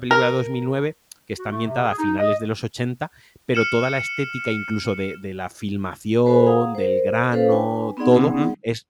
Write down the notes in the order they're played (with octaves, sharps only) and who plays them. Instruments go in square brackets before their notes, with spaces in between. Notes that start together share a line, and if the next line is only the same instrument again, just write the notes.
[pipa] A#4
[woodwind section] F#4
A3
C3
G#4
D#4
D#5
[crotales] F6 C#7 E7 F#7
[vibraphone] F#4 A4 B4 C5 G#5 B5
G#4 F5 F#5 A#5 D#6
A#4 C5
C#4 A4 B4 C5 F5
D4 B4 G5 G#5
B3 C4 D#4 G#4 D5 F#5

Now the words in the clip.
película de 2009 que está ambientada a finales de los 80, pero toda la estética, incluso de, de la filmación, del grano, todo, es